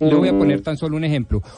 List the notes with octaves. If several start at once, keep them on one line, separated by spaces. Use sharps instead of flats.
D#3
D3
F2
G2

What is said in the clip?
Le voy a poner tan solo un ejemplo.